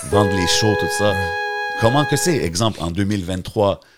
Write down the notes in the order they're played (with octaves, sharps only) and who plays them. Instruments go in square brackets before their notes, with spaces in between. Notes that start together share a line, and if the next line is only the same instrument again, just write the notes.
[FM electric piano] G#4 B4 B5 [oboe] G#5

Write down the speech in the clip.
vendre les shows, tout ça, comment que c'est? Exemple, en 2023,